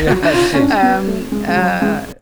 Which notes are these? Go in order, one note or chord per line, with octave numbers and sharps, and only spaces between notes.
F#4
F4
C#4
D4
B3
A3
G#3
G#3
F#3
G#3